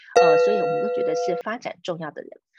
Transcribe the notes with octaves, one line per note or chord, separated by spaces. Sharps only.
B4 F5